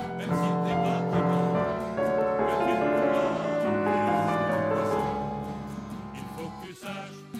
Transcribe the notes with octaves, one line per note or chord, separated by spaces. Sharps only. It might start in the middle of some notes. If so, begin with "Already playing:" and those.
Already playing: F1 F#5
F2 D3
F1 F5
F2 D3
D2 D5
D3 C#5
A4
D2 G#4
F4
D3 D4
C#4
A1 D4
D4
G#2 F#4
G#4
A1 F5
D5
G#2 C#5
A4
C#2 G#4